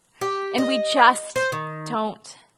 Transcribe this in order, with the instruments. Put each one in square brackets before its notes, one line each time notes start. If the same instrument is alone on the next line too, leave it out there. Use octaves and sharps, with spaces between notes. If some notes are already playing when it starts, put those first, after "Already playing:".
[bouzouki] G4
D#5
C5
D#3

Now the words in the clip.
And we just don't